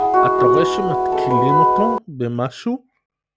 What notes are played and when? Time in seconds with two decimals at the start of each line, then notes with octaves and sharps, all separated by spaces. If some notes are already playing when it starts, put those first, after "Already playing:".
Already playing: E4 G#4 F#5
0.14 G#3 F#4
0.38 B3 F#4
0.64 G#3
0.88 E4
1.12 G#3 A4
1.31 B4
1.37 B3
1.49 B4
1.62 G#3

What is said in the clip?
אתה רואה שמתקילים אותו במשהו